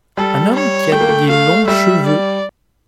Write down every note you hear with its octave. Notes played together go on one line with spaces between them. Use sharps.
G3 A4
C#5
A3 G5
A#3
A3
A3 F5
G3 E5
D5